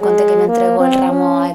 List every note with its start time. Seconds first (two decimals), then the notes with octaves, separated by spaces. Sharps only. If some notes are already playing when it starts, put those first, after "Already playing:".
Already playing: G#3
0.48 A#3
0.79 C4
1.12 C#4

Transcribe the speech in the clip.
conté que me entregó el ramo de